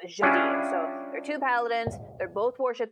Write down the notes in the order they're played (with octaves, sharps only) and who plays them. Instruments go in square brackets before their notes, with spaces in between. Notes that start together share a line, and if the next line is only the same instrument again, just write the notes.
[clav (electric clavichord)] G3 C#4 D4 E4 F4 G#4